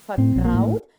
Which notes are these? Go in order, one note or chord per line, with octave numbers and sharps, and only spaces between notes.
A2 C4
A#1
A#3
A2